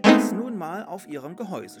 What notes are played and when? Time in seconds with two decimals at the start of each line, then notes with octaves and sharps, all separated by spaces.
0.04 G#3 A3 B3 C4 D#4